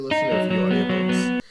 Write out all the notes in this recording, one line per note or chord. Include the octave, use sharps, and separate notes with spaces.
D#4
F#3
F#3
B3
F#3
B3